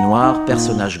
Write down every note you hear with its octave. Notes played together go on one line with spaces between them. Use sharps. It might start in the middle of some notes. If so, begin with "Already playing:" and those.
Already playing: F#5 A#5
D#4
A#2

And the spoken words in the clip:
noir, personnage